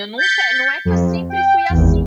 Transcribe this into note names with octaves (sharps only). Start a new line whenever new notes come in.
G6 A6 B6 C#7
F2
G5
G#1 E2